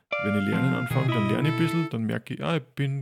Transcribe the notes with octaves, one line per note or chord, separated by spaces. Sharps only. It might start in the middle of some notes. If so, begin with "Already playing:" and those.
D5 F5
F3 C4
B2 D#3 G#4
E4 D#5 B5
A4